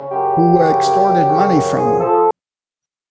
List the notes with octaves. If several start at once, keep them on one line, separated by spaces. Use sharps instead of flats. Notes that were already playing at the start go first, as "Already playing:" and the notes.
Already playing: C#3
F#2 G4
F#2
C#3
F#2
F#2
C#3
F#2
F3 G#4
F3 A4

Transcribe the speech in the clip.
who extorted money from them.